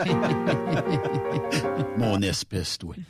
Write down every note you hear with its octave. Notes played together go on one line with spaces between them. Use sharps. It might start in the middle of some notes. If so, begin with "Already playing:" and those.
A#2 F3 A#3 G4 A#4
G4 A#4
A#4 C#5
C#5 F5
G4 A#4
G4 A#4
A#4 C#5
C#5 F5
G2 G3 C4 C#5 F5
E5 G5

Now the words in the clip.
Mon espèce, toi.